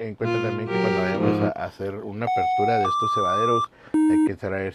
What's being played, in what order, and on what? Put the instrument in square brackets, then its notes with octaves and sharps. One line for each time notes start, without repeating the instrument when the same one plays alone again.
[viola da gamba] A#2 F4
F#3 G4 A#4
G#2 F3
[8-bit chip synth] F#5
D6
D#4